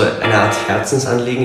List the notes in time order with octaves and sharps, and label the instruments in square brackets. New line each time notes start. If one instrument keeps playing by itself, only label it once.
[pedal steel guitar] E4 F4 G#4 A#4 D5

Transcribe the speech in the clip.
eine Art Herzensanliegen